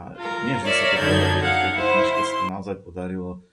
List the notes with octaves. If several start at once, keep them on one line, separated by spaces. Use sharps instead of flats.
F4 A#4
A#4 C#5 D5 E5
F#2 D3 D#4 G6 G#6
F5 F#5
E4 C5
C6